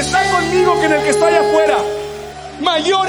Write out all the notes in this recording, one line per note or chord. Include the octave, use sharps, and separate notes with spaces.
G4
G#4
G#4